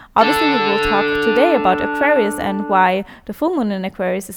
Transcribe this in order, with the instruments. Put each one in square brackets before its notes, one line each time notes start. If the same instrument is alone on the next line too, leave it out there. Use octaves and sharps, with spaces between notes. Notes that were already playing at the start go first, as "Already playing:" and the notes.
[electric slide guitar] D4 A4